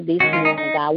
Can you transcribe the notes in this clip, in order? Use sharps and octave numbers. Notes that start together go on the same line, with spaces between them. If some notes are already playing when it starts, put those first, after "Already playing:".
D#3 G#3 C#4 F#4
F4
D#4
D#4